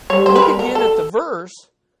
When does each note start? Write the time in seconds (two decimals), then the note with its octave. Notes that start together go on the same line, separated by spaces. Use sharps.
0.10 G3 C#5
0.26 C5
0.36 B4
0.42 A#4
0.59 A#4
0.75 A4